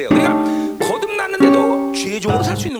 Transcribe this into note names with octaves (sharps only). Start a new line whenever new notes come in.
A3 D4 D#4 G4 C#5
A4
C#4 G4 C#5
C2 G#2 F#5